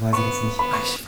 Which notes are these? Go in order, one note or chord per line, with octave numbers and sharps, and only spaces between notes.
B3 C#6
B3 B5
C#6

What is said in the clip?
weiß ich jetzt nicht. Ah, Ich